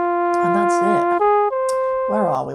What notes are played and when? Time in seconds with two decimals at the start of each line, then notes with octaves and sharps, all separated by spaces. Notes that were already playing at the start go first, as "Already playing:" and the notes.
Already playing: F4
1.20 G#4
1.51 C5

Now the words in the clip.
and that's it. Where are we?